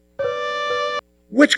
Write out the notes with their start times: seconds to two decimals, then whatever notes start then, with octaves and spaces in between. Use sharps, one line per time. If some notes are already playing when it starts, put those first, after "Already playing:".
0.19 C#5
0.24 B4 D5
0.70 B4